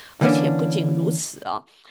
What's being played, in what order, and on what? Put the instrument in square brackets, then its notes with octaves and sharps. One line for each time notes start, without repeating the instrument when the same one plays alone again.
[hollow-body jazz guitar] D3 E3 A#3 C#4 D4